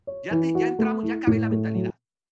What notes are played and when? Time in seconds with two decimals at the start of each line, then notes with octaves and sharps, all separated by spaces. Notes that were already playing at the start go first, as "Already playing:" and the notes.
0.07 C#5
0.31 E3
0.55 F#4
0.79 A3
1.03 E4
1.27 A2
1.51 A3
1.75 F#3